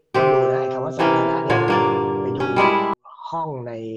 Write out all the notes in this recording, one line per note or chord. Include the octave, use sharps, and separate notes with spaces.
C3 C4 G4
C3 E3 A#3 C#4
A#2 D3 C#5
G2 A#3 D5
C#4
G3 G#3 D4 E4